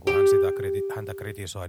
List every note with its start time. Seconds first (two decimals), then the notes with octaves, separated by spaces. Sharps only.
0.07 G4